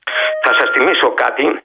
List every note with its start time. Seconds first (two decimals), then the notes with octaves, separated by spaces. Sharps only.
0.10 D#5
0.42 F6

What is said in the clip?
Θα σας θυμίσω κάτι.